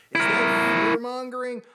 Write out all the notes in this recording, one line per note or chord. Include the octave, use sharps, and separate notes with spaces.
E4 A#4